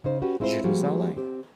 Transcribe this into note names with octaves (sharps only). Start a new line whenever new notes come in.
C#3 D#4 C5
C#4 F#4 G4 B4
G#3 C4 E4 F4 C5
F3 G3 G#3 A#3 F#4 G4
C4 G4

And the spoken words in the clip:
Jerusalém.